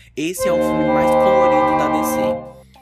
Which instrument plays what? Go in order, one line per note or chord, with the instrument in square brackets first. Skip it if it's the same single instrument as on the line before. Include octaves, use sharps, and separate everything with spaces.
[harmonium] D#2 C5
[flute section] G5 B5 D6